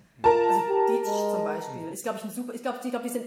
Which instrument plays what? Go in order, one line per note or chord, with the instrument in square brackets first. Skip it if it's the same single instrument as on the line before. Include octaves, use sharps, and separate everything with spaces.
[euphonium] F4 [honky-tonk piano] A#4 A5
[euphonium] G4
G#3